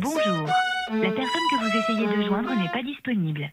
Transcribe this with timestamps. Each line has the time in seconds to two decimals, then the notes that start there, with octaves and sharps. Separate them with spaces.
0.16 D#5
0.47 F#5
0.89 A3
1.24 B5
1.61 E5
2.03 G#3
2.45 F4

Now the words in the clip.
bonjour. La personne que vous essayez de joindre n'est pas disponible.